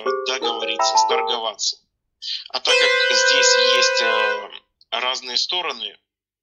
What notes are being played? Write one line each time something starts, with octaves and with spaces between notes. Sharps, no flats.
G4 G#4 C5
E4 A#4 G#5 D#6
C#5
E5 G5 A#5 B5 E6
A5 B5
G#4 A#4 G5
B4 C5